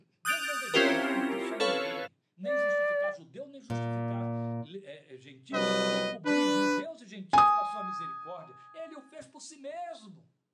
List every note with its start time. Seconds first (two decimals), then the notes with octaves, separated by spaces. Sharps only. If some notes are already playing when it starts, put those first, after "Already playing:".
0.25 D#6 F#6 G6 A6 D7 F7
0.74 C4 C#4 E4 F4 G4 A#4
1.60 A4 B4 C#5 F5
2.45 D5
3.70 A#2
5.52 C2 F#3 G3 B4 D#5
6.25 D4 B4
7.33 G#5 D#6